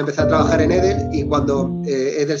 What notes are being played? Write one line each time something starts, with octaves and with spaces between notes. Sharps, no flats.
E1 D5
D2
E5
E1
E1 F5
E1
D2
B1
F3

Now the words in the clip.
empecé a trabajar en Edel y cuando eh, Edel